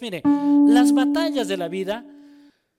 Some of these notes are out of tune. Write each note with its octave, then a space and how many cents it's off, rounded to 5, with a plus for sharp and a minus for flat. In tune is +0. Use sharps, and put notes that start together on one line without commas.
D4 -35